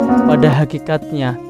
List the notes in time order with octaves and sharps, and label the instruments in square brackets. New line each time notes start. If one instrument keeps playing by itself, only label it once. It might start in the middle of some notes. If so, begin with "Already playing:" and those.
Already playing: [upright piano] A#3 C#4 A#4
B3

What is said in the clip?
Pada hakikatnya,